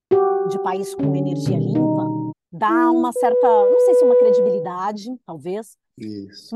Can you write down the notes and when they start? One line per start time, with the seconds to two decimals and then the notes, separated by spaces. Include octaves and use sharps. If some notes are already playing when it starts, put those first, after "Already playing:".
0.11 F#4 G4
0.99 D3 C#4
1.46 B2 D#3 G3
1.75 D#4
2.70 E4
3.17 B4